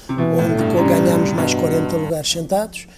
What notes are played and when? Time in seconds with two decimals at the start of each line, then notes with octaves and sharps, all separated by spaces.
0.09 C3
0.18 B2 E3
0.39 A2
0.48 A3
0.59 G2
0.78 F#2 G3
1.08 F#2
1.38 G2 B2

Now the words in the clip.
onde ganhámos mais 40 lugares sentados.